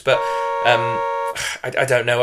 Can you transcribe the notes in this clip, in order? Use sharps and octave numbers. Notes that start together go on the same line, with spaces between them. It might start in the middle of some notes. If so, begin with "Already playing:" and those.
A#4 C#5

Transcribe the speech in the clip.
But um, I, I don't know.